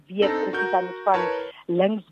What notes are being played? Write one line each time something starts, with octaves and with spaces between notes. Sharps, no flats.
C4 D4 D#4 A4 A#6
F#4 A#4 G6
E4 A#4 B4 C#5 A5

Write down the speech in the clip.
weet presies hy moet van links